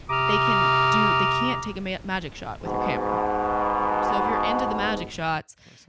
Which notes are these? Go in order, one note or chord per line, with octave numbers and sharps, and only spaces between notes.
C3 A#5 D6 D#6 F6
G#2 B2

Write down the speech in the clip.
they can do. They can't take a ma- magic shot with your camera. So if you're into the magic shots,